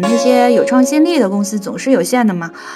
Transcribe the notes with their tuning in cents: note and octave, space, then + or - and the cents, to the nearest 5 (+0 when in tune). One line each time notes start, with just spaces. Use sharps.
C#4 +0 F4 -15 C#5 +15